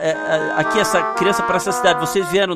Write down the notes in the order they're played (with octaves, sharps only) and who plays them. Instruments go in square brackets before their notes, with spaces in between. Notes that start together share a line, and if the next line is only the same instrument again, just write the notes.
[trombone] G#3 [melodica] D#4
[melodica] D#4
[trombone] A3 [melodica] G4
[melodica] G4
[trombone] A#3 [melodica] F4
[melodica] F4
[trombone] B3 [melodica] F4
[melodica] F4
F4